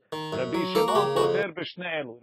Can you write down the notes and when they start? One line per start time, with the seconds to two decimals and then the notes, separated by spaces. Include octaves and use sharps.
0.12 D#3
0.33 F#2
0.54 F#3
0.75 A#3 A4
0.88 F#4
0.95 C#3 G4
1.16 F2 F#4